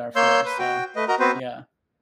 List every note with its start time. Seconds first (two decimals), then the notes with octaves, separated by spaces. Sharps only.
0.16 A#3 C#5 C6 E6 G6
0.45 B4
0.59 F#4 G5
0.96 A3 B4 D#5
1.08 F#4 A#4 D#5 A#5
1.19 B3 C4 F#4 B4 C5